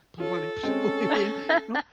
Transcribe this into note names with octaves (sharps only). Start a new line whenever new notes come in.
F4 A4 C#5
G#3 C4 C#4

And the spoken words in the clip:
Pues vale, pues muy bien, ¿no?